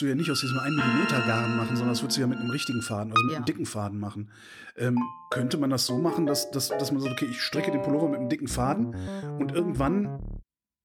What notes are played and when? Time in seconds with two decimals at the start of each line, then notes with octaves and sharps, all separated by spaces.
0.22 E6 F6
0.78 A3 A#3 F4
2.36 F6
3.16 D#6
4.97 A5 C6
5.31 B4 C5 D#5
5.89 F#4 D#5
6.07 D4 D#4 F4 G#4 G#5
6.27 D5 F5
6.70 G#4 B4 C5 D#5 E5 G#5
7.05 D#5
7.55 G3
8.50 B1
8.65 G3
8.79 A#2
8.94 F#2
9.07 G3
9.23 D3
9.41 C#3
9.59 G#3
9.75 A#1
9.88 B3
10.05 C#3
10.19 D1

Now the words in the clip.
du ja nicht aus diesem 1 mm Garn machen, sondern das würdest du ja mit einem richtigen Faden, also mit ja. einem dicken Faden machen. Ähm, könnte man das so machen, dass, dass, dass man sagt, okay, ich stricke den Pullover mit einem dicken Faden und irgendwann